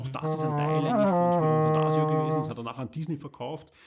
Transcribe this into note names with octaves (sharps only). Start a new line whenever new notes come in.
D#3
D#3
D3
D#3
D#3
B3
G#3
G3
F3
D#3